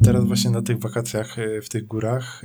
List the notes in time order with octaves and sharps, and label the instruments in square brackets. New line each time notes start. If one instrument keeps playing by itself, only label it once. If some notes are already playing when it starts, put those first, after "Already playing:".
[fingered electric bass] A#2 G3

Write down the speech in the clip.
teraz właśnie na tych wakacjach e, w tych górach,